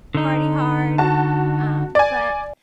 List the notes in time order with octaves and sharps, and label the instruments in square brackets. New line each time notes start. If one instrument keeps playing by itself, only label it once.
[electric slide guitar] D3 D#4
[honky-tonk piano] F#4 A5
D5 G#5